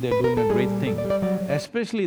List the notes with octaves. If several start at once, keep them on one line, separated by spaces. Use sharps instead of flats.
B4
A#4
A4
G3 G#4
A#2
G3 A4
D5
G3
D5
F#3 D5
F#3
D5